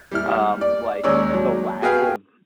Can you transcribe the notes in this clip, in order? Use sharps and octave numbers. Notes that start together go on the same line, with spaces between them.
G3 E4 F6
D5
D#2 G#3 C#4 C#5 D5 E6
F#3
F#4 G#4 B4 F5 G5 G#5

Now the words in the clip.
um, like the lack of